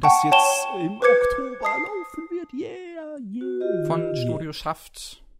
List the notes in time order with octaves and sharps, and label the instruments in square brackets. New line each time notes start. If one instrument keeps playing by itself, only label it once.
[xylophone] F#5 G5 A5 C#6
C#5 G5 A5 C#6 E7 G7
B4 C5 D6 G#6 C#7
A5 D#6 C7
[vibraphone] F#4
F4 G4 D#5